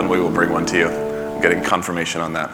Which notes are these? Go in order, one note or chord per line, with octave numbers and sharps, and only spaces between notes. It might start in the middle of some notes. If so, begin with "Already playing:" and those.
Already playing: D2 D3 A3 E4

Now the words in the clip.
and we will bring one to you getting confirmation on that.